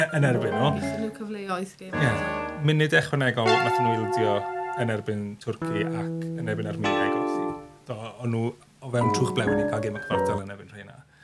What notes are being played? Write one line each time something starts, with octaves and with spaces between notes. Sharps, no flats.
E3 D#5 F6
D3 F3 G#3 E4
G4 G#4 A#4 C#5 D#5
B4 E5 F#5 G5 C6 G6
F#2 D3 G#3
C#4 E5 C7
D#2 G#3 D4 C#5 G#6
F#4 F5 A5
E3
D4 F4 G4 A4 A5 D6
G#2 B5
F#3
C#2 D4 G#6
C#5
G6
F#2 B4 A#5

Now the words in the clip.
yn erbyn nhw. Gyda nhw cyfleoedd gym. Yeah. Munud echwanegol nath nhw ildio yn erbyn Twrci ac yn erbyn Armenia i golli. Do, o'n nhw o fewn trwch blewn i cael gym y cyfartal yn erbyn rhain